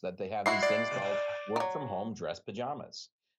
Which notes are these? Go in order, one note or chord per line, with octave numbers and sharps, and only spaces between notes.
G#3 E4 F#4 C7
D5
D#3 F#3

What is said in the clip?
that they have these things called work from home dress pajamas.